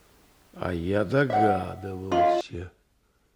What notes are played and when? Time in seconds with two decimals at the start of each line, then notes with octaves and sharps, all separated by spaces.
1.30 E5 F#5
2.12 F4 D#5 F5 C6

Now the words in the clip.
А я догадывался.